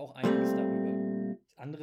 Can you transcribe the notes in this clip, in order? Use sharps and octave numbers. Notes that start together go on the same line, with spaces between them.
A#2 G3 A3 C4